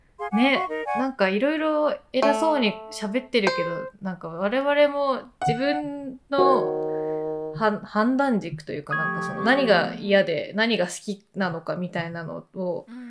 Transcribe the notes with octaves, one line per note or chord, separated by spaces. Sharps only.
G#4 F5 C6
F#5 G#5 D6
F#4 F5 C6 C#6
D#4 A#4
D5 F#5 G#5 C#6
A3
C5
F#5
D#3 F#4 C5 C#5
F3 A3 G4 C#6 D#6 G#6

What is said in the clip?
う。ね。なんかいろいろ偉そうに喋ってるけどなんか我々も自分のは判断軸というかなんかそのうん何が嫌で何が好きなのかみたいなのを